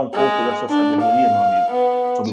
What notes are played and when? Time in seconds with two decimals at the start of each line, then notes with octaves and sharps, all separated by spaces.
0.14 G#3
0.69 D4
1.01 F5
1.71 B3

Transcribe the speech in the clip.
um pouco da sua sabedoria, meu amigo, sobre